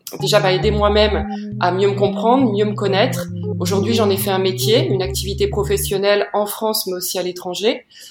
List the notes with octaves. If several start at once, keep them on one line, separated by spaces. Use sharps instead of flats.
D3 G#5
G5
G#5
G5
D2 D#5
G5
G#3 G5
B2
G3 D#5
B2
F3 C5
C5
G#2
G#4
G#3 G4
F4
G4
B2
C3 G4
D2
D3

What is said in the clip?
déjà à aider moi-même à mieux me comprendre, mieux me connaître. Aujourd'hui, j'en ai fait un métier, une activité professionnelle en France mais aussi à l'étranger.